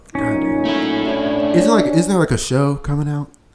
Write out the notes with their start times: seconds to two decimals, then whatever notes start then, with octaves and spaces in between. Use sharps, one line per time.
0.15 A#2 F#3 C#4 D#4
0.65 A3 E4
1.07 D4 C#5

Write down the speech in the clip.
goddamn? Isn't like isn't there like a show coming out?